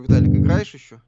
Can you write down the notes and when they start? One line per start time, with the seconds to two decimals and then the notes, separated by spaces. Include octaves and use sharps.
0.09 E2 G2 B2 D3